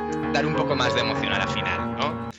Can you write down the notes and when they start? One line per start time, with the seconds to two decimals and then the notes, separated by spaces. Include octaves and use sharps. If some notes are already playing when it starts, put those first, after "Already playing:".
Already playing: D#2 G#4
0.08 D#3
0.23 D#2
0.39 D#3
0.54 C#3 C5
0.70 F#2
0.85 C#3 C#5
1.01 C#3
1.15 D#2
1.31 F1
1.47 F1
1.62 F1
1.78 A#2
1.93 A#2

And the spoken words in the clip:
dar un poco más de emoción a la final, ¿no?